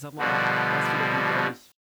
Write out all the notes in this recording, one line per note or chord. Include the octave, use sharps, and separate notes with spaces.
B2 D3 F3 G3 F#4